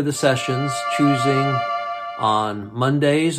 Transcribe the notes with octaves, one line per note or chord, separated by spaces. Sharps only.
D5 F5